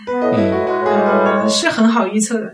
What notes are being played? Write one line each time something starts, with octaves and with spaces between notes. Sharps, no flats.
B3 B4
A2 D#5
A2 E4
G#3 F#4
G#3 F#4
A2 G#4
G#3
B4
A2
G#3 C#5
A2